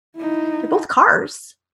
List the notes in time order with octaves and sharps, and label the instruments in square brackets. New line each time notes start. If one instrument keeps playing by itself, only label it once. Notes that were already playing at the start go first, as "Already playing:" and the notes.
[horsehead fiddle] D#4 E4